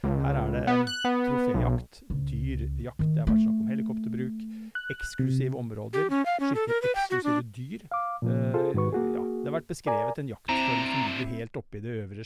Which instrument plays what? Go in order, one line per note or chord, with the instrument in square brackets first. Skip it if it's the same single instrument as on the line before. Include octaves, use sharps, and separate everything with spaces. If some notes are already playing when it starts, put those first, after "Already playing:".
[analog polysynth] C#2
B3
F#6
B3
B1
[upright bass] C#2
D#3
A3
[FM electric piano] F#6
C3
[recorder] G4
C#4
F5
C#4
A4
A#4
B4
G5
F#4
D4
[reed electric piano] F5 D6
A#2 F3 A#3
F4 G#4 A4 C5
G#2 D#3 F#4 B4 C#6
A#3 F#4 G#4
A#4 D5 G#5 A#5
[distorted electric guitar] C3 D4 [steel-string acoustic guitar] C4 E4 [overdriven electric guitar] A#5